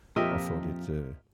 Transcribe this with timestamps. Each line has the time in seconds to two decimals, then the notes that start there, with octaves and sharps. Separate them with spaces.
0.16 F2 A#2 F3 G4 A#4 D#5 E5